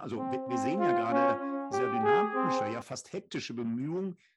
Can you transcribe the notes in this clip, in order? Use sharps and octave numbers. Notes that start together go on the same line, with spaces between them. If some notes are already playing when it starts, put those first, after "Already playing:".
C4
C4
F4
C#4
G4
G#4
C4